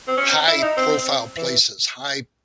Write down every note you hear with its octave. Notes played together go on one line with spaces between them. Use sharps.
C4
C#4
E4
D#4
C4
E3